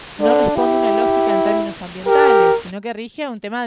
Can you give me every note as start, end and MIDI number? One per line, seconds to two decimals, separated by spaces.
0.20 0.48 50
0.20 0.54 62
0.56 1.70 64
0.56 1.61 67
2.06 2.52 67
2.06 2.56 70